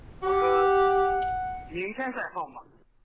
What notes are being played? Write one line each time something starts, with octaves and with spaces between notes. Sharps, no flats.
G4 F#5